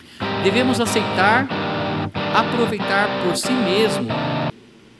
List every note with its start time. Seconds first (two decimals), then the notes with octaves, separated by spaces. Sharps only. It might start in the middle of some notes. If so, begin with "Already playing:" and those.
0.22 G#2 G3 C4 G4 A#4
0.86 G#2 G3 C4 G4 A#4
1.51 G2 D#3 G3 A#3 D4
2.16 G2 D#3 G3 A#3 D4
2.80 G3 C4 G4 A#4 D5
3.45 G3 C4 G4 A#4 D5
4.10 C3 D#3 A#3 D4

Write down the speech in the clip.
Devemos aceitar, aproveitar por si mesmo